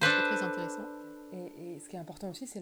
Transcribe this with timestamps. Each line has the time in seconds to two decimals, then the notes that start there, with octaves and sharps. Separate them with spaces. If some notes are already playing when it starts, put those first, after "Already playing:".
0.01 D4 A4 B4 C5